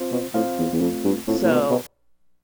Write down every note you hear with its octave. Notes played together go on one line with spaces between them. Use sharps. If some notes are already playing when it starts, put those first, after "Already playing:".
Already playing: C4 F4 C5
B2
A2 C4 F4 C5 F5
E2
E2
F2 A3 C4 F4
G2
A2 A3 C4 F4
A2
B2
B2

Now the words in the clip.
So